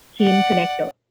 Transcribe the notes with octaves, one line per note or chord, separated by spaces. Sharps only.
D5 F#5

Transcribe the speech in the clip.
scheme connector.